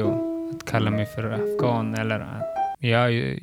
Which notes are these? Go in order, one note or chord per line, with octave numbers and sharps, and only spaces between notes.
E4
F#2
D#5
G#3
A1
E5
G5